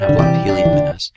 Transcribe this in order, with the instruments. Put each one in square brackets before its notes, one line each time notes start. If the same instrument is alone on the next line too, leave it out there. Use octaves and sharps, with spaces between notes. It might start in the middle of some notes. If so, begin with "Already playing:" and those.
Already playing: [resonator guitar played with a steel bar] G3
[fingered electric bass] D3
[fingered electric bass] C3 E3 [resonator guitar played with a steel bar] G4
[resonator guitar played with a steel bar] D4
[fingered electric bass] E3
D3